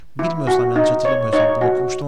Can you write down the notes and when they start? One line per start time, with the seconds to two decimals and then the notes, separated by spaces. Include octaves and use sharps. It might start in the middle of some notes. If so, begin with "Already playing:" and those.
0.19 E4
0.47 F#4
0.76 D#4
1.05 C#5
1.33 D#4 C#5
1.61 F#4